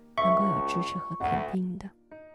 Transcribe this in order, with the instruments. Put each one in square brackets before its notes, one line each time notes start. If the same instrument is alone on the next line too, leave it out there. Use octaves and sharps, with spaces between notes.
[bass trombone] C#2 [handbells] E5 [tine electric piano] C#6
[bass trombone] D2 [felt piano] F#5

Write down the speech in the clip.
能够有支持和肯定的，